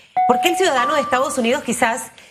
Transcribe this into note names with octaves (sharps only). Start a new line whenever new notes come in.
F#5
D6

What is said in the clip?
por qué el ciudadano de Estados Unidos quizás